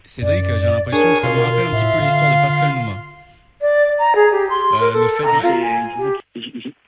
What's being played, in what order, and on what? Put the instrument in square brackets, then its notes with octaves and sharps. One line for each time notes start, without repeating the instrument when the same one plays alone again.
[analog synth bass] F#2 [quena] D5
[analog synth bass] D4 [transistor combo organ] G#4 C#5 G#5 [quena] A#4
[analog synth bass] B2 [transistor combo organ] F4 C6
[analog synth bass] A2 [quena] E5
[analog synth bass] D3 [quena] F5
[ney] D5
A#5
G#4
G4
C6
A#4
A4
A#5
F4
G#5
G4